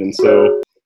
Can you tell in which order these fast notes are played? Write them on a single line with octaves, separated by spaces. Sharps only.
F#4 G#4 C#5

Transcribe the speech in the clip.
And so,